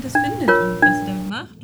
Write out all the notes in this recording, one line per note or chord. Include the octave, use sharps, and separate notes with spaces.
D4
F4 A#4 C#5
D4